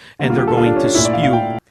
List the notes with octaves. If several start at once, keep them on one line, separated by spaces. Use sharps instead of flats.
D3 G3 A#3
F4
G4
A4
F4
D4
C#4
D4
A#2 A3 E4
D5
F5
F5
G5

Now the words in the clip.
and they're going to spew